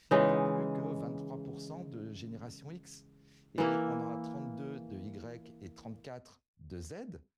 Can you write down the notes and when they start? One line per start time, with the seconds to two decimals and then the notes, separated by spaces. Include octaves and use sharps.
0.11 C#3 E3 G#3 D#4
3.58 E3 A#3 E4